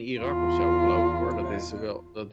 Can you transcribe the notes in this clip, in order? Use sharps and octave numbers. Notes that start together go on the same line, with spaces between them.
E2 F4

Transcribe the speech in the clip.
Irak of zo, geloof ik hoor. Dat, Nee, is nee. Wel, dat